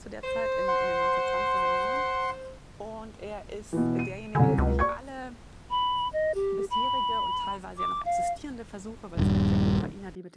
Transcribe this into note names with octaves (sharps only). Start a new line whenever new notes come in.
C5
F#5 C6
B2 E3
D#7
C2 F#2 D3 G#5
C#2
D5 C#6 G#6
B5
D#5
G4
B5
D6
F5
D#1 G2